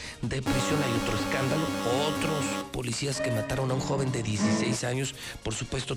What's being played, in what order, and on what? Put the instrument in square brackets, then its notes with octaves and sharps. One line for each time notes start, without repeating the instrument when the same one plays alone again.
[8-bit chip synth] G2 C#4
[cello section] C#3 D#5
F#2 D3
A2 C#3 E3 G#3 A3